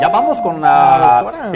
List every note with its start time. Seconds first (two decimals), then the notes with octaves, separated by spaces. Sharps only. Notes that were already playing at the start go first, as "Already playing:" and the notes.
Already playing: F5
0.64 G5
1.02 G#5